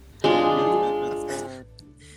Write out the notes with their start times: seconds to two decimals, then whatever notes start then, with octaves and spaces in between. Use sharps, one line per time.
0.24 G#3 D4 F4